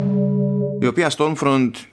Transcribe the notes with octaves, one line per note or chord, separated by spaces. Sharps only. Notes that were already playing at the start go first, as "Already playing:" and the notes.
Already playing: C#3 G3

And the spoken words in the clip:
η οποία Stormfront